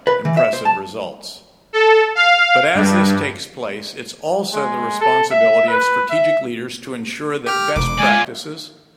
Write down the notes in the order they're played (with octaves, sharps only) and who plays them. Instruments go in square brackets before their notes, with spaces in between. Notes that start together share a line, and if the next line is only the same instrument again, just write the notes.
[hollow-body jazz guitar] B4
E3
E5
C5
A5
[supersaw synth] A4
F5
G2
[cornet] G#3
A4
E5
B4
E5
[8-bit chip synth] G4 F6
[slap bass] E1 F3 [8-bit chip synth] D6
[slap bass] G#3 [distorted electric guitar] F4 D5 [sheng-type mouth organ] G#5